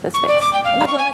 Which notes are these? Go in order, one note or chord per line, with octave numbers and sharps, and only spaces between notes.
C#6
D5
D6
G5
F5
C#6
G#5